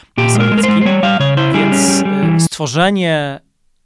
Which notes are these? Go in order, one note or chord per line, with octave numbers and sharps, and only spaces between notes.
A#2 G4
G#3
A#4
G#3
A#4
C5
G#3
C5
G3 C#5
G3 F5
C#3 C#5
E4 C5
G3 G#4
C#4
G3
G3
E3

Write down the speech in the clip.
Sowieckim. Więc y, stworzenie